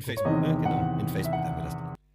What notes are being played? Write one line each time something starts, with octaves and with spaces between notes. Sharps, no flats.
C#5
E2 C3 D#3 D#5
F#5
E5
F#5